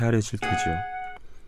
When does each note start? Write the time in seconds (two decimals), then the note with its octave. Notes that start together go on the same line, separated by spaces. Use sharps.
0.42 G#4 F#5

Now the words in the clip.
헤아리실 테지요.